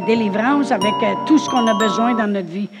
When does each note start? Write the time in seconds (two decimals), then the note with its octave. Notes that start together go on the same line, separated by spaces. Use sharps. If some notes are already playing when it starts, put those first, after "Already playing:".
Already playing: C#3 G3 A#3 D4 A#5
0.16 C#3
0.48 G3 A#3 D4
0.81 C#3 B5
1.15 G3 A#3 D4
1.47 C#3 C#6
1.56 B5
1.67 C#6
1.80 G3 A#3 D4 E6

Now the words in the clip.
délivrance, avec euh, tout ce qu'on a besoin dans notre vie.